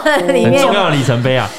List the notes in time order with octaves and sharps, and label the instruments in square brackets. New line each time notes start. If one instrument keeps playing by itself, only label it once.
[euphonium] F3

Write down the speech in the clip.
里面，重要的里程碑啊！